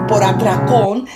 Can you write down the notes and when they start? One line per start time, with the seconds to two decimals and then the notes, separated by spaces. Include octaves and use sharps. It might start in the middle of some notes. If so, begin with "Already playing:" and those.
Already playing: C#2 B2 F#3
0.10 C#2
0.32 B2 F#3
0.53 C#2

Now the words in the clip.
por atracón